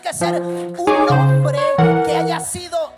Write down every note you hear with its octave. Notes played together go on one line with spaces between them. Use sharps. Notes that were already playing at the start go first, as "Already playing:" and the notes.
F3
D#4 G#4 C#5 G#5 D6
C#3 C5
C#5
E3 A#4 F#5